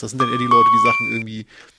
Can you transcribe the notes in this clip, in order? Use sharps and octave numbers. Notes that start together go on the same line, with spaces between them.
D6
C#6
D7